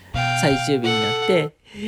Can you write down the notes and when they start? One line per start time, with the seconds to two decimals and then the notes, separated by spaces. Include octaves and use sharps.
0.14 B2 F5 G5
0.84 A4 F#5